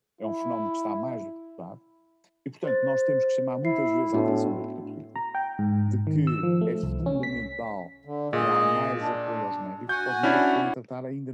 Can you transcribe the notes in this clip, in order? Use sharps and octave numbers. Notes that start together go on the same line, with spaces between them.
E4
C5 A6
E4 C7
A2 B3 D4 F#4
A#5
G5
G#2
D#3
E6
F3
A3
C2
C#4
B6
D3
A#2 G#4 D#5
D4
F#4 F#5 G#5 G6
C#4 D4 E4